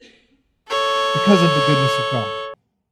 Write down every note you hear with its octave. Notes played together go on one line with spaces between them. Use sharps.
A4 C#5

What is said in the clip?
because of the goodness of God.